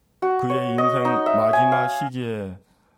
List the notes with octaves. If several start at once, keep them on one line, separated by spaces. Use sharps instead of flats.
F#4
C#5
D#5
D#4
E5
G#5
F5